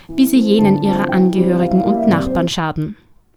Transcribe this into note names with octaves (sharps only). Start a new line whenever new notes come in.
E3
A3 C4
D3 A5
F3 C4 A5
E3 G5
G3 C4
E3 F5
F5
G3 A#3 F5
E5
C3 D5
C5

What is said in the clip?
wie sie jenen ihrer Angehörigen und Nachbarn schaden.